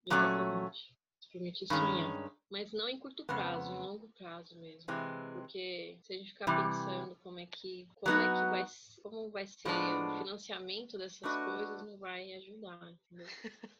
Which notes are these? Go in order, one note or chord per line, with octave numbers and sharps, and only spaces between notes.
A#2 F#3 A3 C#4
G2 D#3 G#3 C#4
F2 C#3 G#3 B3
C3 E3 G#3 C4
C3 E3 G3
F#3 B3 D#4 F#4
A2 F3 G#3 B3 D4
A3 D4 F#4 B4 D#5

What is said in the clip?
Exatamente. Se permitir sonhar. Mas não em curto prazo, em longo prazo mesmo porque se a gente ficar pensando como é que como é que vai como vai ser o financiamento dessas coisas não vai ajudar entendeu?